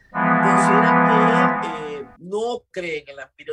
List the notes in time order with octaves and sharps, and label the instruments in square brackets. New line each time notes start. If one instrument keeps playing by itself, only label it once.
[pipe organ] E3 F3 G#3 B3